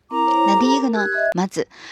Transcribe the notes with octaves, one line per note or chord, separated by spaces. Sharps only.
C4 E4 A#4 A#5 D6
E4 C5 C#5
G4 A4 C5
A#4
G4 E6 F#6 G#6
D#5 E5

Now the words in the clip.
那第一个呢，まず